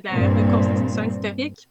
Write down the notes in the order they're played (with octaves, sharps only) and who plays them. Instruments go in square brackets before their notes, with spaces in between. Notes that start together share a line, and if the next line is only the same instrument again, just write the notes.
[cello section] G2 A#2 C4